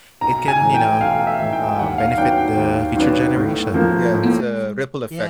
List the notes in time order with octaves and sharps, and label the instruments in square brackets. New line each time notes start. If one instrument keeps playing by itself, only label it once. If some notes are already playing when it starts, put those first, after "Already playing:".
[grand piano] B1 [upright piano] A#5
[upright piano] G#5
[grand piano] A2 E3
[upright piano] G5
[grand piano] B1 [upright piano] F5
[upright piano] E5
[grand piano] A2 E3
[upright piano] G5
[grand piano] D#2 [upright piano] F#5
[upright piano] F5
[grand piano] D#3 F#3 B3 D4 [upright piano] G5
[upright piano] G5
[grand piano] D#2
D#3 F#3 B3 D4
A2
F3 A#3
A2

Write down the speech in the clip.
it can, you know, um, benefit the future generation. Yeah, it's a ripple effect.